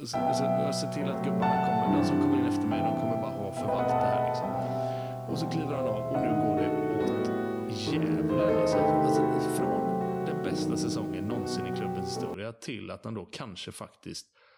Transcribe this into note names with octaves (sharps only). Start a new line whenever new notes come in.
B2 F#3 B3 E5 G5
C3 F#3 A3 C4
F#5 A5
G2 E3 G3 C4
C3 E3 B3 E5 G5
B2 A3 C4 E5 G5
B4 D#5
E5
D#5 F#5
F#5 A5
F#5 A5
B2 G3 C4 E5 G5
E2 B2 G3 C4
C5 E5
G2 D#3 A3 D#5 F#5
F#4 A4
A2 G3 B3 F#4
E2 D#3 A3
C5
D#5
A4 C5
C3 D#3 A3 C4 G4 B4
F#4 A4
C3 F#3 A3 C4 G4
F#4
F#2 D#3 G3 B3
B2 F#3 B3 F#4
G4
B2 A3 C4 F#4 A4